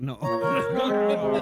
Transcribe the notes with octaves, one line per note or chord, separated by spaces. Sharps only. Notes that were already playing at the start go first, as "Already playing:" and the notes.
A#2 C#5 A#5
A#4 C#5
C4
G#3
C3 G#3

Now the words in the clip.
No. oh,